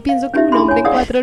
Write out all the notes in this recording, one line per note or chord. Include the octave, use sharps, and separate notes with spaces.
F5
C#4 D#4 G4 E5
D4 E4 G#4 B5 C6
C#5 G#5
G#4 D5 F5 F#5 D#6 E6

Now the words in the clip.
pienso que un hombre en cuatro